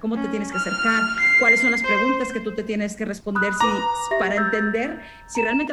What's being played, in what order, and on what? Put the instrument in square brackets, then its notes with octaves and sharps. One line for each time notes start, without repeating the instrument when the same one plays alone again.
[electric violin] C#4
F6
C7
C5
[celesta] B5 D#6 F#6
[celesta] B4 D6 [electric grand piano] A#5
[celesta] G4 E5 A#6
E6 G6 A6
A#5 E7